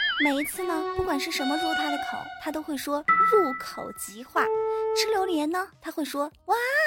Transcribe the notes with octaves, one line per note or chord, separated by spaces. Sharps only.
F#4
F#5
E6 B6
A4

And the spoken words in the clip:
每一次呢，不管是什么入她的口，她都会说入口即化。吃榴莲呢，她会说哇，